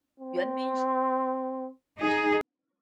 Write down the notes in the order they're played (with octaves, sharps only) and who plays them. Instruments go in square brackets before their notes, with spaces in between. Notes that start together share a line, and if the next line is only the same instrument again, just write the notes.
[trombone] C4
[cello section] D#4 G#4